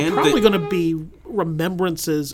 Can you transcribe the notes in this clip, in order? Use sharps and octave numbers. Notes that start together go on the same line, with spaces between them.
G#4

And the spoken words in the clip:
And probably they- going to be remembrances